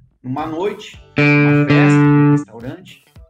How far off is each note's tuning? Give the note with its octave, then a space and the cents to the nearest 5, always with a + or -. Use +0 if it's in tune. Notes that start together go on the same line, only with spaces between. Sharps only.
D3 -10
D3 -15